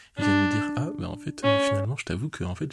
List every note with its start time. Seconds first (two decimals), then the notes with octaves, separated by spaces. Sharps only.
0.19 D4
1.44 C#4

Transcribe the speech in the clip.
il vient nous dire ah ben en fait euh, finalement je t'avoue que en fait